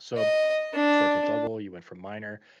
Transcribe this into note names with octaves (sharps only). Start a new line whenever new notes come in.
D#5
D4